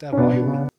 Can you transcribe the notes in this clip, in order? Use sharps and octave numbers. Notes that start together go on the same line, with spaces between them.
C#4
B2 B3 D4
B2
C#3